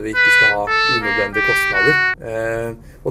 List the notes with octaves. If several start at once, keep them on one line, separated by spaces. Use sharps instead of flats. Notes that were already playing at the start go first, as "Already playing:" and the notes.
B4
A4
A#3
G4
F#4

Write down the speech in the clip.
vi ikke skal ha unødvendige kostnader. Og